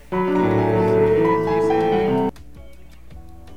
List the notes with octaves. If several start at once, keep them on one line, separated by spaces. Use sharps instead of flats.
F#3 B5
D4
A#5
A2
A3 G#5
F#3
A5
A3
A3 A#5
E3
B5
E3
A3 G#5
E3
G5
A3
G3 F#5
C3